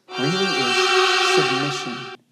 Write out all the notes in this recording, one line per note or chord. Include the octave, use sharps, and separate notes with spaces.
F#4 G4 D6 E6 F6 G6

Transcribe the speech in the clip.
really is submission